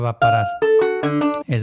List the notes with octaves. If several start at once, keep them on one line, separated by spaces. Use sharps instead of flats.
F5
A4
F#4
D3
D4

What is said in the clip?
va a parar. Es